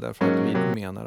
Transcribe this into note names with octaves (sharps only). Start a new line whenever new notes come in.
G#2 F#3 A#3 C#4
C3 F#3 A#3